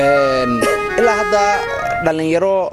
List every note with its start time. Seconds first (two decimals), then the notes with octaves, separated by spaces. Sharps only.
0.01 F5
0.16 D#5
0.62 G#4
0.77 G#4
0.89 F#4
1.01 G#4
1.53 A#4
1.67 C#5
1.78 D#5
1.82 F5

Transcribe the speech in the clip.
ilaa hadda dhallinyaro